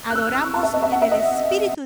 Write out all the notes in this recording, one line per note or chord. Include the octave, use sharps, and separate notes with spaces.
F#6
E6
F#6
E6
C#6
A5
E5
D#5
E5
F#5
E5
D#5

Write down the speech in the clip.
adoramos en el Espíritu